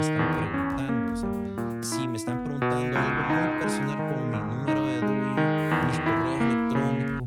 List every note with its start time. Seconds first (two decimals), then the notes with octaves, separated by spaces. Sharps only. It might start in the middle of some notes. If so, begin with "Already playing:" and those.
Already playing: D#3
0.19 E2
0.54 C#4
0.89 A#3
1.23 G3
1.57 A#2
1.92 E4
2.27 B3
2.62 B2
2.95 C#2
3.30 D#4
3.64 G#3
3.99 D#3
4.33 G#2
4.68 D#4
5.02 G#3
5.37 D#3
5.71 E2
6.06 E4
6.40 A#3
6.75 C#3